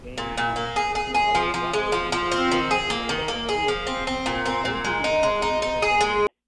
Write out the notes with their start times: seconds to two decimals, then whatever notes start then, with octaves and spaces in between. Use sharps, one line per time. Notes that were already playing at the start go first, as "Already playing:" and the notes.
0.18 A#2
0.37 A#2
0.56 A#3
0.76 G#4
0.95 G#4
1.14 G#4
1.35 F3
1.54 F3
1.73 G#3
1.92 F3
2.12 F3
2.32 C4
2.52 D#3
2.71 G#4
2.90 A#3
3.09 D#3
3.28 A#3
3.49 G#4
3.68 F3
3.87 C4
4.07 C4
4.26 A#2
4.46 C4
4.65 A#2
4.84 G#3
5.04 D#4
5.23 G#3
5.42 D#4
5.62 D#4
5.82 G#4
6.01 G#3